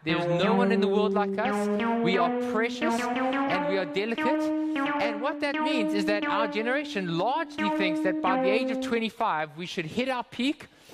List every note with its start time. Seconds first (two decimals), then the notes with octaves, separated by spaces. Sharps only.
0.09 F3
0.43 G3
1.45 G#3
1.79 A#3
2.13 B3
2.82 A#3
2.98 B3
3.16 C4
3.33 C#4
3.50 D4
4.18 D#4
4.76 C#4
4.86 D4
5.54 D#4
6.22 D4
7.58 D#4
8.27 C4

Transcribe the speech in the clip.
There's no one in the world like us. We are precious and we are delicate. And what that means is that our generation largely thinks that by the age of 25, we should hit our peak.